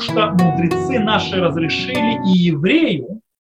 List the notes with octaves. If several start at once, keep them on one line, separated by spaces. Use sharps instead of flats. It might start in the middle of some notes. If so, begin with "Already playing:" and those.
Already playing: A#3
E3 E4
G1
A#3 F#4
F#2
E3 F#4
G1
A#3
F#2
C#4
B2
F#4
F#3
C#4 D4
B2